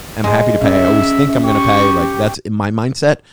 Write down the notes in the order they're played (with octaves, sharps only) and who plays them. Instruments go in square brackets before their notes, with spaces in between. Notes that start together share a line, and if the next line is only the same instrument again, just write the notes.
[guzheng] G#3
[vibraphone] C#4 [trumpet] E5
[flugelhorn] G4 [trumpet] C#6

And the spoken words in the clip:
am happy to pay. I always think I'm going to pay. Like that's in my mindset.